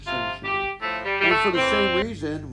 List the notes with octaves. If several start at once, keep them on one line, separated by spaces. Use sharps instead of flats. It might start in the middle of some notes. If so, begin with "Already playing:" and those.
C3 F3 F4
G4
A2 F3 A3
G3
G3
A3
A2 E3 C4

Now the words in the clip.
sunshine. And for the same reason,